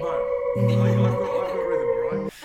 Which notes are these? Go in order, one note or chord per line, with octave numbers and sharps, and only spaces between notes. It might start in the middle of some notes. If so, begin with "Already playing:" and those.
Already playing: B4 C#5
A#2 G3
C5
C#5
A#4 C5
D#3 G3